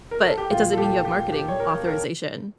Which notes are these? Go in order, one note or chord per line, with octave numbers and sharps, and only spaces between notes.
A#4
A4
G4
A#2 F3 A#3 F4
A4
G4
G4
G4
C#5
A#4
A#4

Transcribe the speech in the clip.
but it doesn't mean you have marketing authorization.